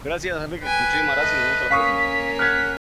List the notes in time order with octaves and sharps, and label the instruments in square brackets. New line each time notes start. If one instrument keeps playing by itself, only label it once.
[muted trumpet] B4 [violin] G5 G#5
[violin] A3 D#5
[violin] A#3 C#4 [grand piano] F5 C#6 D#6 [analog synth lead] B6
[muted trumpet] F#5 [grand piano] F6 G#6